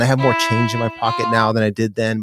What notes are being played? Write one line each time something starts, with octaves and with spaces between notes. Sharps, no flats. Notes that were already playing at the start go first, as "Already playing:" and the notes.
E4
F4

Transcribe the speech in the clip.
I have more change in my pocket now than I did then.